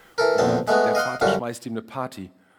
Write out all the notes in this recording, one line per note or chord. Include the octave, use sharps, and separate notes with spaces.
E3 A4 A#4
A#1 E2 D3 C4 A5
G#3 A3 B3 F#4
D#5 F5 F#5 C6
F#2 D3 G3 F4 F#4